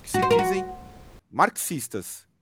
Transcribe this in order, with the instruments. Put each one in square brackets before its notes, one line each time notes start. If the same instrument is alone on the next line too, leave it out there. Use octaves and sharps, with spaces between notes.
[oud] F#4
C5
A#4
F#4